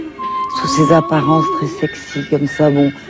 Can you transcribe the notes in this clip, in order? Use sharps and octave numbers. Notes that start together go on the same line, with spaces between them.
C6
C#6
C#6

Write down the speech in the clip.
sous ses apparences très sexy comme ça, bon,